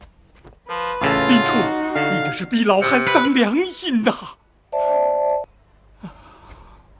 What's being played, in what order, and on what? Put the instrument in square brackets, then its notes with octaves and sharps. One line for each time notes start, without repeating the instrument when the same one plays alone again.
[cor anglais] F3 [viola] B4
[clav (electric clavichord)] A1 C#3 A4 [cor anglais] F4
[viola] D#4 F#4
[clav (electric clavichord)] D3 [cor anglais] F5
[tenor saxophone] C3
[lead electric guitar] B4
[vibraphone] C5 D5 E5 A5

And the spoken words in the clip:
林冲，你这是逼老汉丧良心呐！